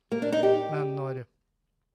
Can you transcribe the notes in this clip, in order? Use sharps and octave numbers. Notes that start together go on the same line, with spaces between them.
A#3
D4
D#4
G4